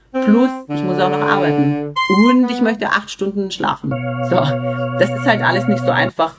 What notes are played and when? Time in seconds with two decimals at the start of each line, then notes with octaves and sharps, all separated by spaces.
0.14 C4
0.70 D3
1.96 C6
2.43 B3
3.91 B2 C#5 F5